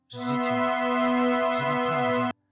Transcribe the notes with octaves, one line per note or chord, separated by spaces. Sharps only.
B3 E5 C6